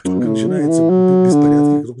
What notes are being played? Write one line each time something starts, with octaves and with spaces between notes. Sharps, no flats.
F#2
B2
A2
F#3
D3
E3
F#3
D3